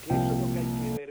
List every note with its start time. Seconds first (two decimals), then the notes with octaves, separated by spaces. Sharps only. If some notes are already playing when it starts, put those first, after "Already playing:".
0.10 C2 A#2 F3 A#3 G5